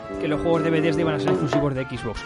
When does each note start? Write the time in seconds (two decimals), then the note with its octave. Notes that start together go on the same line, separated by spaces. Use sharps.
0.10 G2
1.27 F#2 F#3
1.37 E2
1.53 E3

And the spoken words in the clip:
que los juegos de Bethesda iban a ser exclusivos de Xbox.